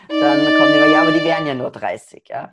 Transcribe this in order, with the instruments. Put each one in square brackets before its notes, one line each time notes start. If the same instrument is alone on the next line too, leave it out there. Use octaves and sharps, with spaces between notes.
[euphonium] D#4 [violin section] D5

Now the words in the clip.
dann kommen die, ja, aber die wären ja nur 30, ja.